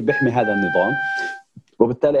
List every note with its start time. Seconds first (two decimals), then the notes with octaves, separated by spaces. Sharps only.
0.08 G#5
0.43 G5